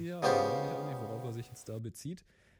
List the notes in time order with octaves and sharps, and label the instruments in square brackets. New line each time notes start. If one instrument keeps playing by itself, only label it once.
[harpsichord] C#3 G#3 B3 F4 G4 C5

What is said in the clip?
Ja, weiß ich auch nicht, worauf er sich jetzt da bezieht.